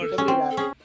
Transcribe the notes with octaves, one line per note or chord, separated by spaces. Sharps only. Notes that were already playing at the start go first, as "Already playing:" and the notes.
Already playing: A4
C#4
C4
A4
C#4 G#4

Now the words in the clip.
muito obrigado.